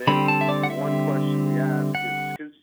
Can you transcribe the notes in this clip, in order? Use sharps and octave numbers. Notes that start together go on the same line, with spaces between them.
D3 G3 C4 B5
A5
E5
D5
F#5
E5
F#5